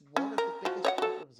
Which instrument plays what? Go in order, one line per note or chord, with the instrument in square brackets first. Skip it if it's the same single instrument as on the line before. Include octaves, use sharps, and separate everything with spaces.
[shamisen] C#4
A#4
F3 F#4
C#5 D#5 F#5
F#4 A4